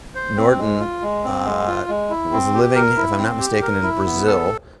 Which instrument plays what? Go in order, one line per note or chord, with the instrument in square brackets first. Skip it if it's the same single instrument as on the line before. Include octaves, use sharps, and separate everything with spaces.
[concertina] C5
C4
G#3
F4
G#3
C4
G#3
F4
G#3
E4
C4
G4
A#4
E4
C4
G4
A#4
E4
B3
A4